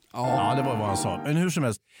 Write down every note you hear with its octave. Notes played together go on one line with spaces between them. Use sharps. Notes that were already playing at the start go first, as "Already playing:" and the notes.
C3 D#3 A#3 D4 F5 A5
D3 G3 A#3 D#4 G5 A#5